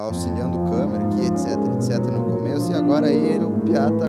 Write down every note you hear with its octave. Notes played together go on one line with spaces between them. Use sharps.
F2
F2
F2
F3
G#2
F3
G#2
F3
C#4
G#3
B2
B2
F#3
A#2
F#3
D4
F3
D4
A#3
A#3
G#3
A2
A2
E3
A2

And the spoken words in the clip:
auxiliando câmera aqui, etc, etc, no começo, e agora aí ele, o Piá, tá